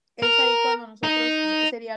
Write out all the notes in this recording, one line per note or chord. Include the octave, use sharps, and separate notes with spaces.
A#4
D#4